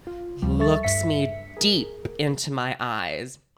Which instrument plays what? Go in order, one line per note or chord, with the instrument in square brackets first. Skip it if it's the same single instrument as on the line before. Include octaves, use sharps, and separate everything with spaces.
[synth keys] F4
D2 F3 G3
A4 E5 C#6 A6
G2 E5 B6 C#7
G#4 A#4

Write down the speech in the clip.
looks me deep into my eyes,